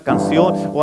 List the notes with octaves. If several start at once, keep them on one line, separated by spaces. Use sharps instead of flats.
G1 G2 E3 G3
G1 G2 E3 G3 D5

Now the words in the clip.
canción o